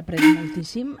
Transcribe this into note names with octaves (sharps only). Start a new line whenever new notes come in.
C#4
D#4